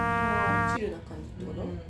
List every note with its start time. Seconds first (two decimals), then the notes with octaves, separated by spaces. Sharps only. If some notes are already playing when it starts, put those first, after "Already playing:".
Already playing: G#2 F3 A3 A#3 D4
0.46 G#2 F3 A3 D4